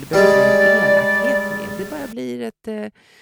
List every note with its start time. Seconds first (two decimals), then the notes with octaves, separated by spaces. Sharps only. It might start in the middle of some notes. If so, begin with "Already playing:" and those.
0.13 G3 G#3 D5